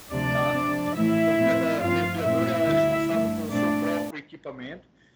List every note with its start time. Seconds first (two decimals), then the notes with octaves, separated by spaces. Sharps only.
0.12 D2 C3 F3 D4 D5
0.54 C3 F3 C4
0.97 A2 E3 A3 E4 E5
1.39 A#2 F3 A3 C4
1.81 G2 F3 A3 C4 F4 F5
2.24 A#2 A3 C4 E4 E5
2.67 D2 D3 G3
3.09 G2 D3 F3 A3
3.51 A#2 A3 C4 D4 D5